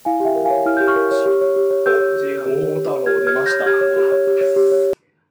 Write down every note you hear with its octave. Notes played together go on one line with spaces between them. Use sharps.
E4 F5 G#5
G4
E5 G5
A#4
F5 G#5
C#5
E4 F6
G4 G6
C#6 F6
A#4
C#5
G4
C#5
G4
C#5
G4 E6 G6
C#5
G4
C#5
G4
C#5
G4
C#5
G4 F6 G#6
C#5
F6 G#6
G4
G6 A#6
C#5
G4 F6 G#6
C#5
G4
C#5
G4
C#5
G4
C#5